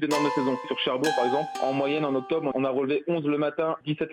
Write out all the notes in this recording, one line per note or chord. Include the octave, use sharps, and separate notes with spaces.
B4 C5 A5 C6
G5 G#5
G4